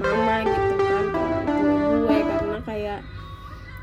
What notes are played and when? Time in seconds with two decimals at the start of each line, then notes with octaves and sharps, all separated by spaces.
0.04 C5
0.12 A4
0.46 G4
0.79 G4
1.14 E4
1.47 D4
2.09 D4
2.15 E4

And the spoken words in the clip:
mama gitu kan ke orang tua gue karena kayak